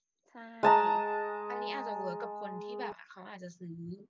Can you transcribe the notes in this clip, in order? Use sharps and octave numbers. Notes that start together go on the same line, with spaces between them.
G#3 A5 A#5